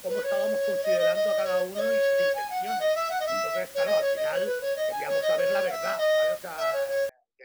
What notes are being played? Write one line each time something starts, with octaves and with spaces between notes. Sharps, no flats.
B4
C#5
D#5
D#5
D#5
C#5
D#5
C#5
G#5
F#5
F#5
D#5
E5
F#5
D#5
E5
C#5
D#5
C#5
D#5
C#5
B4
C#5
D#5
G#5
C#5
D#5
C#5
F#5
E5
D#5
E5
C#5
C#5